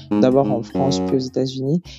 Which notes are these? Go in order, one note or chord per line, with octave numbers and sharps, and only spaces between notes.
G#2
G#2
F#2